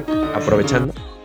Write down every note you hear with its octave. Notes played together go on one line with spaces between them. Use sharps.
D#4
D3
C#3